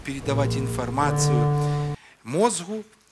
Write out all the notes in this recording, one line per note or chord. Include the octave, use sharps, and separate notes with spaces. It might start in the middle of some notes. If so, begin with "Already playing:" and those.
A#1
D3